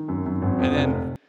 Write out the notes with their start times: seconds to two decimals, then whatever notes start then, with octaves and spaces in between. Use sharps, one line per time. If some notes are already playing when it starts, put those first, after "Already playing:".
Already playing: D#3
0.08 F#2
0.26 F#2
0.42 G#1
0.59 F2
0.76 F1